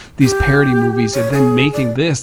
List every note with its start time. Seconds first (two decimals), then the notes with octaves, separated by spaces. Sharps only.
0.22 G4
1.14 C#5
1.33 G#4
1.73 D5